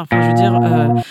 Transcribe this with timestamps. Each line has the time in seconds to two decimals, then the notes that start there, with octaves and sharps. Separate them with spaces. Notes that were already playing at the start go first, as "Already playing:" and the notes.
0.12 A#2